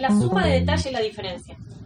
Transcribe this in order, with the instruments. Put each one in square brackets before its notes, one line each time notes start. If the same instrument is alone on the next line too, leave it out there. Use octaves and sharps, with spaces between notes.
[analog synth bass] G#3
B2
F#3
F2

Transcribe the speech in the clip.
La suma de detalles es la diferencia.